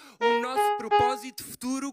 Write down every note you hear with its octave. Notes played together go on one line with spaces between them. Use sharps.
A#4
G#4
G#4